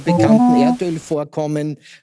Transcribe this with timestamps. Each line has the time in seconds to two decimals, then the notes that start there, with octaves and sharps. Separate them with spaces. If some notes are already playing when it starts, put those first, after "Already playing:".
0.08 F3
0.18 A2
0.28 A3
0.39 B3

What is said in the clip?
bekannten Erdölvorkommen